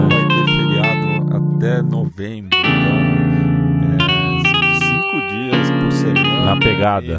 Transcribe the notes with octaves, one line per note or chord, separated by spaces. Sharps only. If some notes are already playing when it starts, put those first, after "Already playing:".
Already playing: D3 F3 G#3
C#5
C5
A#4
A4
F#4
E2 C#3 E3 A3 D4 G4
F4
F#4
G4
G#4
G4
G4
C#3 F3 A#3 D4
G4
G#4
A#4